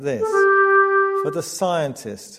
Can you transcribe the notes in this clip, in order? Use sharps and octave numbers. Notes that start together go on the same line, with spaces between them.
A4
G4